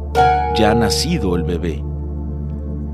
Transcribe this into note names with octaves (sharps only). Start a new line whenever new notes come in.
A#4 F#5 G#5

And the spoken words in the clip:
ya nacido el bebé.